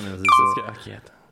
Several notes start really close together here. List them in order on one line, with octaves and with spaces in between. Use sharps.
D7 D6 C6